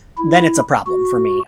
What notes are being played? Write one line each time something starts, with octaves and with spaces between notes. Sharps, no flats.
E4
F#4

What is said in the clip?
then it's a problem for me.